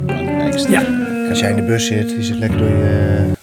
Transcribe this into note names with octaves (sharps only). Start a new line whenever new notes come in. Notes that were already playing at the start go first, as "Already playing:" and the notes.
Already playing: F2 C#3 F#3
G4
D4
C#4
C4
B3
A#3
F#2 D3 F#3